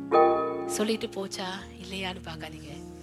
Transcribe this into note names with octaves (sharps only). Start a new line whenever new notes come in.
F4 G4 A4 A#4 D#5 G5